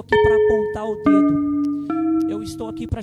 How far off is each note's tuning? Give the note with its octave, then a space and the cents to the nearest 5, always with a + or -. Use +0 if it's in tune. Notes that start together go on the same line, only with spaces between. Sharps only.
G#4 +40
D4 -25
E4 -40